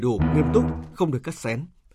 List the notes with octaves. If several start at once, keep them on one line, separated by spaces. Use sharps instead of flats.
D#2 D#3 F3 B3